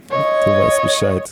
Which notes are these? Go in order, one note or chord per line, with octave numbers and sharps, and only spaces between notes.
C#5 D#5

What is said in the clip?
Du weißt Bescheid.